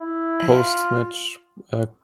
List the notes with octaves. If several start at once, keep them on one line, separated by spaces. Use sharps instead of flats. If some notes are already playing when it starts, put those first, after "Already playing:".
Already playing: E4
F4